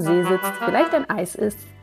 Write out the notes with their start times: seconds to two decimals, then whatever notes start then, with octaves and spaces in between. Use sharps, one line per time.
0.05 G3 B4
0.24 F#3
0.43 G3
0.61 A#3
0.80 E4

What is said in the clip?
See sitzt, vielleicht ein Eis isst